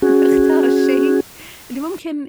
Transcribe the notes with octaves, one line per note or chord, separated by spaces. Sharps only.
C#4 F#4 G#4